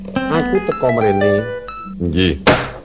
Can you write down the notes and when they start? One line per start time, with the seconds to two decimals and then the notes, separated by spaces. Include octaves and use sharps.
0.16 C4
0.34 B3
0.55 G#4
0.72 E6
0.89 E5
1.01 G5
1.21 D5
1.38 B4
1.68 E6